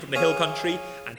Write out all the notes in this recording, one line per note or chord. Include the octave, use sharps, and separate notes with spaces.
G#4 C#5 F5 G#5